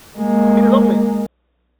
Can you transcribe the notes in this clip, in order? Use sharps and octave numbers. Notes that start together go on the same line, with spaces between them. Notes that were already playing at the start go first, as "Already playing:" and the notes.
G#3 A#3